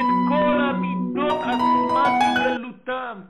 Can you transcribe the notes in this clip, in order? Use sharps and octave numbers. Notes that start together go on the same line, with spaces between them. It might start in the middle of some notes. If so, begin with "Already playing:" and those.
Already playing: B3 B5
F#3
F#3
B3
F#4
F#3
F#3
B3
F#4
D#5 A#5
B3
A#5
E4 B5
B4
D#5 B5
B3 F#5
E4 G#5
B4 F#6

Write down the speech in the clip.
את כל המידות עצמן מגלותם.